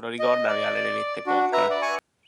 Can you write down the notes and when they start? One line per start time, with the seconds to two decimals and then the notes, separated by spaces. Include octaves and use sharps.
0.19 D#5
0.49 D5
1.27 D4 F#4
1.53 B4 E5 A#5
1.70 D5
1.82 G#5 C#6